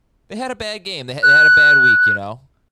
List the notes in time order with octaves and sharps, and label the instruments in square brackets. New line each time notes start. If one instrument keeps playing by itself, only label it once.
[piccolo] F#6